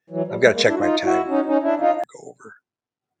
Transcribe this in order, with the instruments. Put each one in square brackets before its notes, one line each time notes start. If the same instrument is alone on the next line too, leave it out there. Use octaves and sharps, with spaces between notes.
[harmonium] E3 F#3
F3 G3
G3 A3
G#3 A#3
D4 E4
F#4
D#4 F4
E4 F#4
C#4 D#4
C#4 D#4
D4 E4
D#4 F4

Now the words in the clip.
I've got to check my time here. I want to go over.